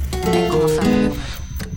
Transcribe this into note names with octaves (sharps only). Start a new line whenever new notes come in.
F#4
F3 A3
F4
D#3
G#3 B3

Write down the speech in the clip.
1,5 miljoner.